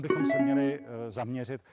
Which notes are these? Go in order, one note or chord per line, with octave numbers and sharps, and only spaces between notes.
F#4
C#4
E5
C#4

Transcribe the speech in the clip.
bychom se měli eh, zaměřit